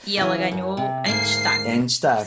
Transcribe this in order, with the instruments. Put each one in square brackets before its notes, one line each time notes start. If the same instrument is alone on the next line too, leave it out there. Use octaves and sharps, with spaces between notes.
[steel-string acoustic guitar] C#3 E3
F#2
C3
[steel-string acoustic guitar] D2 G#2 A#3 [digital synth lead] C7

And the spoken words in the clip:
E ela ganhou em destaque. Em destaque.